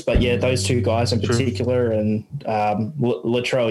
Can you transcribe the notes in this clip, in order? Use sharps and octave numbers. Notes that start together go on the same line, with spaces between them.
G2 D#3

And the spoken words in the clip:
But yeah, those two guys in particular, and um, Latrell.